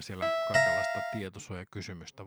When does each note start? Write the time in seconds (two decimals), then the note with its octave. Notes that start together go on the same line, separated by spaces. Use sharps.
0.22 E5
0.54 E5 F5 A#5